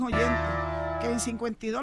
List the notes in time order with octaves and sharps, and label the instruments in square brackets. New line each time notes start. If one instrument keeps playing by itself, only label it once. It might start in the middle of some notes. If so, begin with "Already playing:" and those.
[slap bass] D#2 [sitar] A#2 [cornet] E4 [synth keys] D5 E5 A5